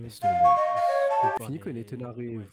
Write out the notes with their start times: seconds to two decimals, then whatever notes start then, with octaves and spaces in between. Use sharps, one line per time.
0.23 F5
0.44 C#6
0.56 D#5
0.77 F5
0.88 C#5
1.10 A5
1.22 G4